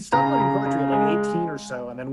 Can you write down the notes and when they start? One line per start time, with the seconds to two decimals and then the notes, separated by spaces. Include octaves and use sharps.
0.12 C#3 A#5
0.40 C#3
0.66 C#3
0.92 G#3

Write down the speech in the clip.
stopped writing poetry at like 18 or so, and then